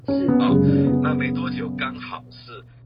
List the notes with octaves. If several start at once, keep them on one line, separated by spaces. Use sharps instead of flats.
C#4
B3
F#2 C#3 G#3 C#4
D4
C#4
B3